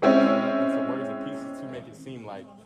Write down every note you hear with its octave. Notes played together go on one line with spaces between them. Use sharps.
G#3 C4 C#4 E4